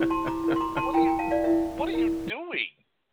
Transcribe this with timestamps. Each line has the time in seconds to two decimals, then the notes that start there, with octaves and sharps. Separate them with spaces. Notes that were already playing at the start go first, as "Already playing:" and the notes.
Already playing: E4 G4 C5
0.11 A5 C6
0.27 A#5 D6
0.44 E4 A#4
0.56 C6
0.61 A#5 D6
0.77 A5 C6
0.93 E4 A#4 G5 A#5
1.07 G5 A#5
1.19 F5 A5
1.31 D5 F5
1.44 E4 A#4 E5
1.94 E4 A#4